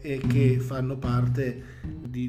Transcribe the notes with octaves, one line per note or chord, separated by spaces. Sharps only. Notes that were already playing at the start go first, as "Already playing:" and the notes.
B2
B2
D#3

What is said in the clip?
e che fanno parte di,